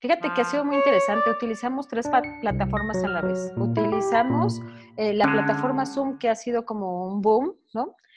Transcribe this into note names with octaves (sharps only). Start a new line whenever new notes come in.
F3
C#5
D5
D4
C#7
C2
A#6
F#3
F6
F#3
A#2
E4
G4
B5
A#2
D3 G#3 C#4